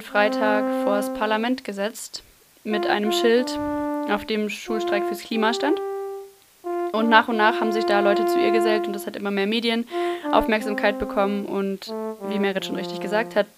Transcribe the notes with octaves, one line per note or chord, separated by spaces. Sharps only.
C4
F4
F4
D4
F4
G4
F4
D4
F4
F4
D4
C4
A3
G3
F3